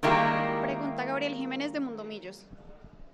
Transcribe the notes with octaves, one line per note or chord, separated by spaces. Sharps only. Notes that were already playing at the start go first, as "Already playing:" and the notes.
D#3 G3 G#3 A#3 E4 G4